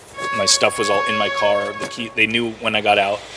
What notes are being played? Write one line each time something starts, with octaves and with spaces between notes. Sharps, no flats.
C#5
C#5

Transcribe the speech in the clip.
My stuff was all in my car. The key. They knew when I got out.